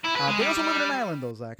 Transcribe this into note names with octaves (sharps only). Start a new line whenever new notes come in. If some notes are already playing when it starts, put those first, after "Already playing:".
E4
B4
G#3
G3